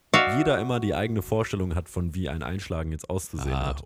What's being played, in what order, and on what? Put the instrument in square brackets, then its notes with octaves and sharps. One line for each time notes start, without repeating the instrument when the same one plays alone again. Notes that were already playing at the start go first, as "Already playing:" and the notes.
[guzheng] F#4 D5 E5 F5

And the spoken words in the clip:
jeder immer die eigene Vorstellung hat, von wie ein Einschlagen jetzt auszusehen ah, hat.